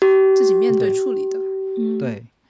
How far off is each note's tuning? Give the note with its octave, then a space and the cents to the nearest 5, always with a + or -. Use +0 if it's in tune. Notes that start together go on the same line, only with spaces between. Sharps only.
G4 -35